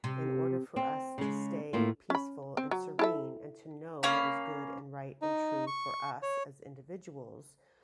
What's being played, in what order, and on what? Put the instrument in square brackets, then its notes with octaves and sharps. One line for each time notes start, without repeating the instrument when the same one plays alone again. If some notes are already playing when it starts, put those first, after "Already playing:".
[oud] C3
[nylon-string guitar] C4
C#3 G#3
A2 A#3 F4
[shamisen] C#4 B5
C4
F#3
E4 A4 E5
[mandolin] A#3 C#4 F5 B5
[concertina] D#4
C#6
C#5